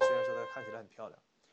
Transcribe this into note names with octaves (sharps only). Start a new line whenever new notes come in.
C5